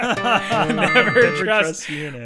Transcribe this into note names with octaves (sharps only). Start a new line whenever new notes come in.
G3 D6 A6 D7 F#7
D#3
D#6 A6 C7
D3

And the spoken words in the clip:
never, never, trust, trust CNN.